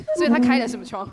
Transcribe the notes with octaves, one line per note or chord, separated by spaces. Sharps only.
D#5
F4
A#3
B3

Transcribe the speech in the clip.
所以他开了什么窗？